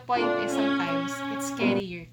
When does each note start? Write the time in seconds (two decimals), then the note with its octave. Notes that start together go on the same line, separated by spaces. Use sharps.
0.14 A3 C4 D4 F4
0.51 C#4
0.87 C#4
1.59 A#2 G3 B3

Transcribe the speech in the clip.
point is sometimes it's scarier